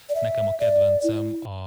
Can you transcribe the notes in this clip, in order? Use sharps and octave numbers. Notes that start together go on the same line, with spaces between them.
D5
E5
D5
E4